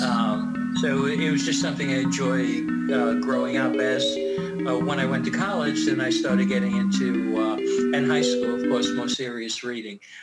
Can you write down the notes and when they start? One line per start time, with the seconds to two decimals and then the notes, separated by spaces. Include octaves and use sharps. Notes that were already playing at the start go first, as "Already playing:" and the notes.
Already playing: E3 G#3 B3
0.12 G#3
0.33 G#3
0.55 B3
0.76 F3
0.98 F3
1.18 C#4
1.40 C#4
1.61 F3
1.83 C#4
2.05 F3
2.25 C#4
2.47 D#4
2.68 B3
2.89 G#4
3.11 B3
3.32 C#5
3.54 D#4
3.74 G#4
3.95 C#5
4.16 G4
4.38 F3
4.59 D#4
4.81 F3
5.02 A#3
5.24 A#3
5.44 A#3
5.66 D#4
5.87 E4
6.08 E4
6.29 G3
6.51 G3
6.73 G3
6.94 C4
7.14 E4
7.36 E4
7.58 G4
7.78 B3
8.00 G4
8.21 B4
8.43 B3
8.64 D4
8.85 B3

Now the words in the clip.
Um, so it was just something I enjoyed uh, growing up as uh, when I went to college, then I started getting into, uh, and high school, of course, more serious reading.